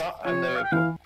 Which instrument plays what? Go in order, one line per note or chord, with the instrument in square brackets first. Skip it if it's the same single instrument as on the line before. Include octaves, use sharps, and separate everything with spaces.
[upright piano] F3 [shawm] C#5
[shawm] F5
G5
[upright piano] E3 [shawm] F5